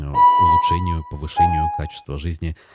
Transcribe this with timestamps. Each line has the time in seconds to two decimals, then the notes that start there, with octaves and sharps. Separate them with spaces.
0.16 B5
1.37 G#5